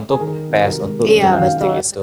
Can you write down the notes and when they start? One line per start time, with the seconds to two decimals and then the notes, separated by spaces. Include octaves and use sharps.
0.11 G#4
0.20 D#3 A#4
0.50 C3
0.65 A#4
0.79 G#3
1.08 C#4 C#5
1.27 G5
1.37 D#3 F5
1.57 F5
1.65 D#5